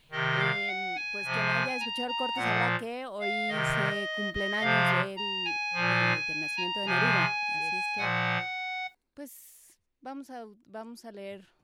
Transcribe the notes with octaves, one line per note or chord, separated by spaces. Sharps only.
C3 D#3 D#5
F5
F#5
G#5
C3 F3
A#5
A#5
A#2 F3 F#5
F5
C3 D#3 D#5
D#5
C3 F3 F5
A#5
G#5
A#2 F3
A#5
C3 F3 G#5
A#2 F3 F#5